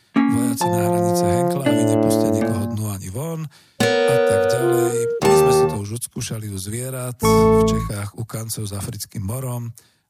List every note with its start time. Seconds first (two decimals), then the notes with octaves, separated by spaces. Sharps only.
0.16 A#3 C#4
0.61 F3 A5
1.66 A2 D4
2.41 A#2
3.80 B3 A#4 C#5
4.60 F4
4.92 A#4
5.22 D#2 G4 A5
7.23 A1 A3 A4 C#6